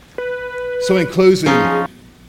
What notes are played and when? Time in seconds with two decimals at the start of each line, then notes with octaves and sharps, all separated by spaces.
0.18 B4
1.46 F3 C#4 D#4 G#4